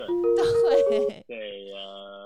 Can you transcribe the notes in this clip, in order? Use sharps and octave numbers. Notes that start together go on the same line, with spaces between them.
F4
A#4
A#4
A#4
C#5
G#4